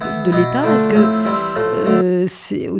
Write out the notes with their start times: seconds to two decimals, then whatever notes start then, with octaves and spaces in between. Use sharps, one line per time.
0.01 E3 B3 E4
0.32 B2 B3 E4
0.63 D3 F3 A3 D4
0.94 A2 F3 C4 E4
1.25 E3 G3 C4 E4
1.56 A2 F3 A3
1.86 D3 A3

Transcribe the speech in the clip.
de, l'État? Est-ce que au